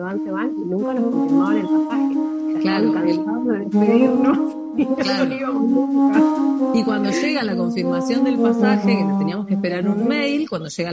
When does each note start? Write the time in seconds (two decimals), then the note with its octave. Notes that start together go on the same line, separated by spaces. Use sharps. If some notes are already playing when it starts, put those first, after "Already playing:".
0.13 D#4
0.79 C4
0.97 A#3
1.12 C#4
1.29 C#4
1.47 D#4
1.68 D#4
1.91 C#4
2.13 D#4
3.72 G#3
3.86 A#3
3.99 C4
4.13 C#4
4.35 D#4
4.73 A#3
4.80 C4
5.47 C#4
5.69 C#4
5.91 C#4
6.14 D#4
6.36 C#4
6.58 C4
7.48 A#3
7.80 C4
8.14 C#4
8.36 A#3
8.58 G#3
8.81 G3
9.47 G3
9.65 F3
9.81 G#3
9.98 A#3